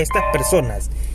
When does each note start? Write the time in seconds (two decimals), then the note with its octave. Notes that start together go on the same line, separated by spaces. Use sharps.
0.11 C6
0.14 G5
0.17 D5
0.20 D#5
0.23 A5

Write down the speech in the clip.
estas personas.